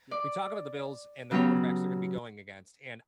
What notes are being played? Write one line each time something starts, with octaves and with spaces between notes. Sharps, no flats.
D5
C#3 F#3 B3 G4 C#5